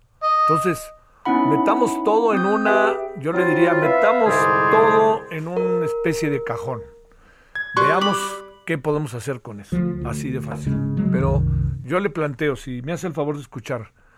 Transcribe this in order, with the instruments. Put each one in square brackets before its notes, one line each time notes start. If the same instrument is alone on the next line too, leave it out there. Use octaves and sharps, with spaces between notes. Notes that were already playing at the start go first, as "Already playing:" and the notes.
[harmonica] D#5
[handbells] B3 C#4 D#4 E4 F#5 B5
C4 D#6 G6
G4 G#4 B4 E5 G5
[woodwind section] F#3 C4 E4 F4
B4 E5 F5
C2 G#2 D3 G3 G#4 C6
[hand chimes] A#4
[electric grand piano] G#6
[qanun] G3 [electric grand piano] C6 C#6 F#6
[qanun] B5 [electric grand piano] D6
[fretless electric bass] D2 F3
D2
G#1 C#3 G#3 C#4
C#3 F#3 G#3
C2 F#2 D#3